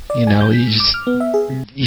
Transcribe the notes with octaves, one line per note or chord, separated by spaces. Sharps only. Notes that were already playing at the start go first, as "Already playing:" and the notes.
D5
G#5
G6
B6
G#2
D6
F6
B3
E5
G#4
C3